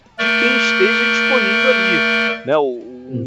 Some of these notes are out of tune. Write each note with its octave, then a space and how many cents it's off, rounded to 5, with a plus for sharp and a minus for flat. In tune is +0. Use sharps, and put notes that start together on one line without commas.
A3 +25 A#4 +25 D5 +0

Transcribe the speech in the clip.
de quem esteja disponível ali. Né? O, uhum.